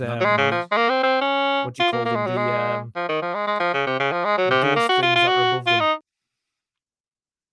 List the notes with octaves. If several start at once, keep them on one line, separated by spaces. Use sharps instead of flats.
F#3
G#3
C#3
F3
G#3
A#3
C4
C4
C#4
F4
A#3
A#3
G#3
F#3
G#3
F3
D#3
F3
G#3
G#3
F3
C#3
C3
C#3
F3
G#3
F#3
C3
C#3
A#3
F#4
F4
F4
F#4
F4
D#4